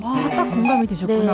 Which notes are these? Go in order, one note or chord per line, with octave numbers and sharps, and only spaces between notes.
C3 D#3 C4 D4 E4 A#4
B3 G4 D5 F#5
F3 F#3
F5 G5 G#5